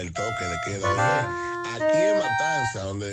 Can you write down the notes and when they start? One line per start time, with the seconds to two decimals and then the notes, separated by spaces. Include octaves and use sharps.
0.16 E5 F5
0.83 F4 B4 D5 C#6
0.98 C4 D4 G4 C5 D5 F5
1.22 F4
1.80 D#4 D#5
2.23 G5 A#5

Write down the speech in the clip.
el toque de queda. José, aquí en Matanza, donde